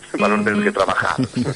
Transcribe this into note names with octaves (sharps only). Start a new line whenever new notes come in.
G#3
G#2
G#3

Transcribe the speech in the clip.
para no tener que trabajar.